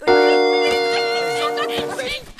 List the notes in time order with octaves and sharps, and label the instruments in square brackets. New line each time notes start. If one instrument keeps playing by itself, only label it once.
[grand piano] D4 F#4 [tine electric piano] A#4 [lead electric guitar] F5